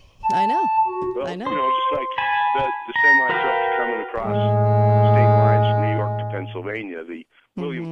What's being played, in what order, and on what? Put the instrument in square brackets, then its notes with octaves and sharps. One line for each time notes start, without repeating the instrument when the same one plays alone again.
[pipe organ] A5
F#4
[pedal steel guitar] C5
G#5 A5 B5
A#5
F#4 A#4 B4 F5 G5
[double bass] A2 G#3